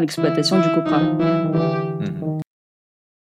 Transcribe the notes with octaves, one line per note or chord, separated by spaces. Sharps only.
D3 E3 E4
E4
F3 D#4
E3
D#3 F3
E3 F#3 E4
D#3
D3 E3 G4
D#3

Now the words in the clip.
l'exploitation du copra. Mmh